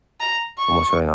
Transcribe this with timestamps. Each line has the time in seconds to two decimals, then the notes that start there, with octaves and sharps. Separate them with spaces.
0.20 A#5
0.58 C#6